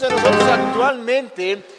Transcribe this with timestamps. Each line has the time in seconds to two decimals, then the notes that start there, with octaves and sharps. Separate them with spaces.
0.10 A4
0.17 G4
0.25 G#3
0.33 G4
0.40 C4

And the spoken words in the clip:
de nosotros actualmente